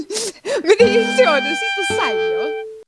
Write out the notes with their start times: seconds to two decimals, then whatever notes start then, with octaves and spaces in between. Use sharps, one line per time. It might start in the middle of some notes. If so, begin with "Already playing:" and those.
0.80 G#3 B3 G5
1.90 A4